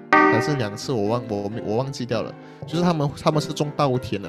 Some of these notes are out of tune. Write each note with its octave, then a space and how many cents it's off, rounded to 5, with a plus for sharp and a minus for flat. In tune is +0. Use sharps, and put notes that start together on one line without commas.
D#4 -30 G4 -25